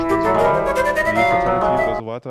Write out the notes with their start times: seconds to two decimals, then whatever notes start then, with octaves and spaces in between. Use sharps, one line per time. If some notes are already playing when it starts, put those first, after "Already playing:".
Already playing: E3
0.09 G4
0.24 F#3 A4
0.34 G#3 A#4
0.45 G3
0.54 C5
0.65 C#5
0.76 C5
0.85 D5
0.96 D#5
1.05 E5
1.15 F#3 F5
1.31 F3
1.46 F#3
1.61 G#3
1.77 E5